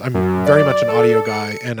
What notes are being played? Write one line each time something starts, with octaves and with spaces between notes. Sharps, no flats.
F#2
D5
A4
C#7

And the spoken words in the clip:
I'm very much an audio guy and